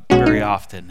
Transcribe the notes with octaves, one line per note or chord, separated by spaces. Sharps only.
B1 B2 G#3 C#4 F#4
D#4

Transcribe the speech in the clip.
very often.